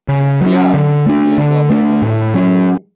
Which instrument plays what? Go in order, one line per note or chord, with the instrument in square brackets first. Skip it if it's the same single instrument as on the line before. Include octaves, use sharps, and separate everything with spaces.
[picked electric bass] C#3
F#3 C#4
D3
A3 D4
D3
A3 D4
A2
F#3 C#4